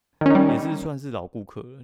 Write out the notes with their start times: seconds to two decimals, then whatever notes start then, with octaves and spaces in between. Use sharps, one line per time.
0.21 D#3
0.26 C#4
0.30 D#4
0.35 G3